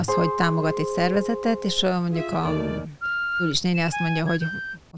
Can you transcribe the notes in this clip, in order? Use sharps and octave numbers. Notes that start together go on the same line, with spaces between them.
G#4 C5
F4 G#4 E5
D#2 D#3 A3 D#4 A#4 D5
F6
E7
G#5
G#6
G6